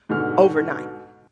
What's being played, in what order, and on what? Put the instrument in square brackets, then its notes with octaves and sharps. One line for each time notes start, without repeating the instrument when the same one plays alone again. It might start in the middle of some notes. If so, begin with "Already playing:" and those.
[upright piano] G#2 B2 D3 G#5 F6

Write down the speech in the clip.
overnight.